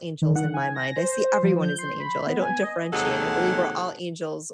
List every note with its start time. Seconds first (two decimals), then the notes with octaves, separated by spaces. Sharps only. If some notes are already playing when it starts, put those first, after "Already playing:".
0.22 D#3
0.36 F#5
0.54 G#5
0.75 A#6
0.97 C5
1.43 F3
1.62 G6
1.79 C6
2.00 B5
2.27 B3
2.42 G#5
2.63 D#5
2.92 D#2 C3 F#3 G#3 A4 F#5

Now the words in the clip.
angels in my mind. I see everyone as an angel. I don't differentiate. I believe we're all angels